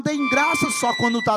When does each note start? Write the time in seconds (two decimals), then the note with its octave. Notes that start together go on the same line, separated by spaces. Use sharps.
0.17 C6 D6
0.82 B6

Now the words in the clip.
deem graças só quando está